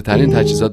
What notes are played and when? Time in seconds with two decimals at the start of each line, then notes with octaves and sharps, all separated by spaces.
0.12 D#2 D#3 G#3 G4
0.28 G4
0.34 G#4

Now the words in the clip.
ترین تجهیزات